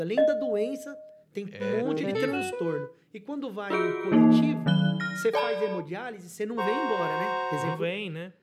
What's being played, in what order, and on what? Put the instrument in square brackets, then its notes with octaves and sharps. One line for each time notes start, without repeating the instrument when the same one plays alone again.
[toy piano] D#5
[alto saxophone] B4
D#3
G3
A4
F#4
B4
[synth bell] F4 F#4 G#4 D7
E3 A#3 D#4
D#3 F#3 F#6 G7
F6 A#6
A4 D5 A5 B5
[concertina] F#4 C5 A#5 C#6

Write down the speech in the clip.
Além da doença, tem É um monte de terrível. transtorno. E quando vai em coletivo, você faz hemodiálise, você não vem embora, né? Não vem, né?